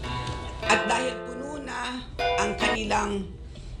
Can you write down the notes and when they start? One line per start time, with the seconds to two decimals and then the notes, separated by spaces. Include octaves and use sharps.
0.03 B2
0.62 F3 A3
2.19 B4 F5 G5
2.60 F#3 A#3 B3 D#4 F#4